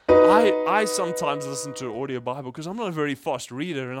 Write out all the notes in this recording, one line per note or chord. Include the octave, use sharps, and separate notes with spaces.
D#4 F#4 B4 D#5